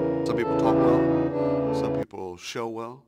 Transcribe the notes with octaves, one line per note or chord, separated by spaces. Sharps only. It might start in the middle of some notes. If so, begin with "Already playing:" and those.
Already playing: E2 C#3 E3 A#4
A#4
E2 C#3 E3 A4
G4
G4
F#4
D#4
E2 C#3 E3 D4
A3